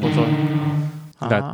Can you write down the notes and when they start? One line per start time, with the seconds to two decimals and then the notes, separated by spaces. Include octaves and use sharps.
0.03 D3 D#3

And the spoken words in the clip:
고정. 그러니까 아.